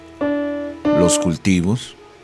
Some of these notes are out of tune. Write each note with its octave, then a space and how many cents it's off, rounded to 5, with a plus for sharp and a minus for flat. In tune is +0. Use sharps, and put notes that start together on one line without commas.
D4 -25
D4 +15